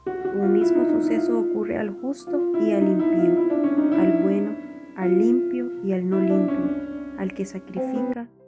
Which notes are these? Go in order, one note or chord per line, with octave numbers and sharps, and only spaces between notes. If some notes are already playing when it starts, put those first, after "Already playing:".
F#4
F#4
F4
E4
D#4
D#4
E4
F4
F4
E4
D#4
E4
F4
E4
D4
C#4
D#4
E4
F4
E4
D4
C#4
C4
B3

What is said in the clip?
Un mismo suceso ocurre al justo y al impío, al bueno al limpio y al no limpio, al que sacrifica